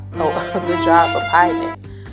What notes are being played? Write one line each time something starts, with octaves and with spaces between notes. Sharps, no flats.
F3
E4
F5
E4